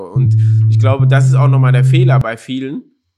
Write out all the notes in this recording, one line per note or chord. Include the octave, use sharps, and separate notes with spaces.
C3
A2
C3